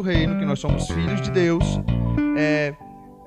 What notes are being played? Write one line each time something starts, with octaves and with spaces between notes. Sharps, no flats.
F1
G3
F1
E2
C3
G1
A#1
D4